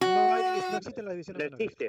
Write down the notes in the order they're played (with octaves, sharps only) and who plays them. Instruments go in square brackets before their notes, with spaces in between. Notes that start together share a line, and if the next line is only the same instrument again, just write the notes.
[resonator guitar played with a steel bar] F#4